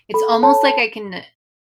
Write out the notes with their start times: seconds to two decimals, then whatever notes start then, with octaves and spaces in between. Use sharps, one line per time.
0.14 A4 B5
0.43 C#5 A5